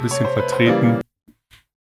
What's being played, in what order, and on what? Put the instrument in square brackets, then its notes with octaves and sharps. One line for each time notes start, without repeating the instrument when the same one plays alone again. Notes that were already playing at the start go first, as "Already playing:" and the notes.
Already playing: [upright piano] C3 A3
C#5
C5
B4
C5
C#3 E3 G3 A#3 D5